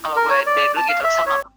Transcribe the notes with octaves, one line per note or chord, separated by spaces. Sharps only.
A#4
C#5
D5
A5
F5
E5
C#5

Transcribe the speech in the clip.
Kalau gue dari dulu gitu sama